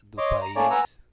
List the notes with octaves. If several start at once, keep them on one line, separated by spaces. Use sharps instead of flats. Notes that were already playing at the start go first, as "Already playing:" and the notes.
C#5 D#5 C6 D6
A#5
A3 A#3 C#4 C#5 D5
B4 F#5 G#5 A#5 E6